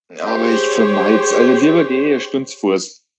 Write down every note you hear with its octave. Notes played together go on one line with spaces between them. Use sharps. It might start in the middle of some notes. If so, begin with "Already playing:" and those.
G4 G#4 C5 C#5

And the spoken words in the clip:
Aber ich vermeide es. Also lieber gehe ich eine Stunde Fuß.